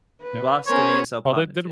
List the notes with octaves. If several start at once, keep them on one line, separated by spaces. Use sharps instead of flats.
B4
B3 C#4 G#4 A#4 C5 C#5